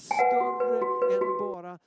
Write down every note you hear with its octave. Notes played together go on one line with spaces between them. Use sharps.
G#5
B4 F#5
F#4
B4
F#4
B4
F#4